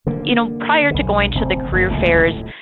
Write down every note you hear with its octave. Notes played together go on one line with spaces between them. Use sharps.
D3 A#3
B1 D3
F1 C4
G1 C3 A#3
D1 C#2 A2
A2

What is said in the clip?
you know, prior to going to the career fairs,